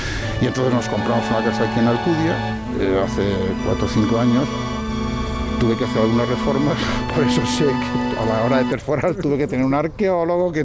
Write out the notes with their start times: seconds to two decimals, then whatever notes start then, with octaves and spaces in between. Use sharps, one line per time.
0.22 A2 D5
0.41 A3
0.59 A2
0.78 F#3 F#5
0.96 A2 G#5
1.15 A3 A5
1.34 A2
1.53 F#3
1.71 A2
1.90 A3
2.09 A2
2.27 F#3
2.46 A3
2.65 B2
2.83 B2
3.02 A3 B5
3.21 A3
3.39 B2
3.58 B2 D6
3.77 A3 D6
3.95 A3 C#6
4.14 B2 D6
4.28 B2 C#6
4.43 D6
4.52 A3 C#6
4.70 A3 D6
4.89 B2 C#6
5.08 B2 D6
5.26 A3 D6
5.45 A3 D6
5.64 B2 C#6
5.83 B2 B5
6.01 A3
6.20 A3
6.38 B2 C#6
6.57 B2 B5
6.75 A3 B5
6.95 B2 A5
7.13 B3 B5
7.32 B2
7.51 F#3
7.69 B2
7.88 B3
8.07 B2
8.25 F#3
8.44 B2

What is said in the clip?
Y entonces nos compramos una casa aquí en Alcudia eh, hace cuatro o cinco años. Tuve que hacer algunas reformas, por eso sé que a la hora de perforar tuve que tener un arqueólogo, que